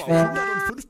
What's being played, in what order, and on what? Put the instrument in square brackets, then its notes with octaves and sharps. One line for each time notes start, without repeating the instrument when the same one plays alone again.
[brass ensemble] E3 [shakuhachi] G4
[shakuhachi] G4